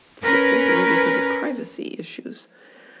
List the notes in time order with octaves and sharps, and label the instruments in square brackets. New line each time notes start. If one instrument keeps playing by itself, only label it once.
[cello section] C#4 A#4 B4